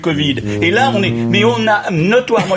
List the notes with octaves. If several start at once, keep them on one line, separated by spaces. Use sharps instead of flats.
F#2
G#2
A#2
A#2